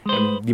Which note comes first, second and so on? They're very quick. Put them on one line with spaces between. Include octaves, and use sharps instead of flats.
G#3 C5 B4